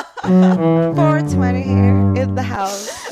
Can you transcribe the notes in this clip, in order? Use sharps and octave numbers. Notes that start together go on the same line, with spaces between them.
F#3
E3
D3
F#2
G2